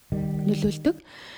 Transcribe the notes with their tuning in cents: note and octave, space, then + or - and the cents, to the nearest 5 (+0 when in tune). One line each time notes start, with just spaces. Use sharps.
D#3 -25 G3 +0